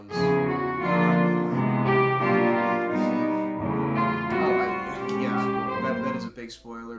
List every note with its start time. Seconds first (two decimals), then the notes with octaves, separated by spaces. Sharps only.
0.11 E2 C#3 F3 G#4
0.47 F#4
0.81 D3 F3 A#3 D4 F4
1.51 C3 E3 G#3 B3
1.85 G4
2.20 B2 F#3 A#3 D4 F4 G4
2.55 F4
2.90 B2 G3 B3 D#4
3.59 E2 C#3 F#3 A3
3.95 F4
4.29 B2 G3 C4 F4 F#4
4.64 F4
4.98 B2 G#3 C#4 G4
5.33 G4
5.68 A2 F#3 A#3 C5